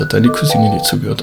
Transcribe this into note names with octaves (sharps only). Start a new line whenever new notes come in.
F#6
A4 D#5 D6
B4 F5 G5 A5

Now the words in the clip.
Hat deine Cousine dir zugehört?